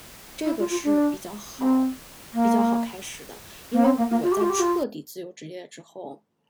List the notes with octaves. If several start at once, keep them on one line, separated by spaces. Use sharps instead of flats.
E4
F4
F4
D4
C4
A#3
A#3
C4
A#3
A#3
F4
G4
F4
G4
F4